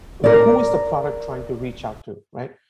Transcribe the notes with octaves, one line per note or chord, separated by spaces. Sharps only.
A#4 D5